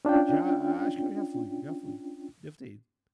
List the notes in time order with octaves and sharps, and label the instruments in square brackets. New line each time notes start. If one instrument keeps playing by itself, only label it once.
[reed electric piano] C#4 D4 F4 G5